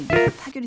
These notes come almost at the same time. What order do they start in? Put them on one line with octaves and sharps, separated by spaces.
E5 F4 A#4